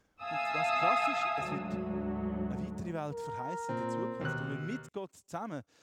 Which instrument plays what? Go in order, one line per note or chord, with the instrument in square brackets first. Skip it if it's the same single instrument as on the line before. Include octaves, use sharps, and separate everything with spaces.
[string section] E5 F5 G#5 A5 D#6 E6
D2 G#2 F#3
[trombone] A#4
[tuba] A#2 [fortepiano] C4
[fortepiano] D#2 F#6 [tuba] B2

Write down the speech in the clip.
Und was krass ist, es wird eine weitere Welt verheißen in der Zukunft, wo wir mit Gott zusammen